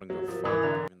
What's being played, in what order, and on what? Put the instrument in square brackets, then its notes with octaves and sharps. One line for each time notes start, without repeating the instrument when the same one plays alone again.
[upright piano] F#3 [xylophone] C#5
[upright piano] F3 [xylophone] A#4
[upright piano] E3 [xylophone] A#4
[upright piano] D3 [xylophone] A#5